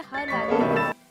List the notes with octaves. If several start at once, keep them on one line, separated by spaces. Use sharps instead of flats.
A6 C#7
A1 C#6 B6
A#3 B3 C#4 A4
G2 B2 D#3 E5 C#6
B5 E6 A6 E7